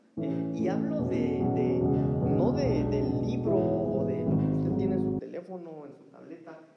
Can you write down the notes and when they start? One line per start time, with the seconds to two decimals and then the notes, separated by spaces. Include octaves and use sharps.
0.17 A2 E3 A3 C#4
0.58 A2 E3 A3 C#4
0.99 E2 B2 F#3 C#4 F#4
1.40 E2 B2 F#3 C#4 F#4
1.81 F#1 E2 B2 G#3 C#4
2.21 F#1 E2 B2 G#3 C#4
2.62 B1 B2 G#3 D4
3.04 B1 B2 G#3 D4
3.45 G#2 E3 B3 E4 G#4
3.85 G#2 E3 B3 E4 G#4
4.27 G#1 G#2 F#3
4.68 G#1 G#2 F#3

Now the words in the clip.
eh, y hablo de, no de, del libro o de lo que usted tiene en su teléfono, en su tableta,